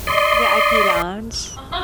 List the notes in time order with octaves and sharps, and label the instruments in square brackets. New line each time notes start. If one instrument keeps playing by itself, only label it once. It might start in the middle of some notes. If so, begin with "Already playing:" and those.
[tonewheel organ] D5 D#5 C6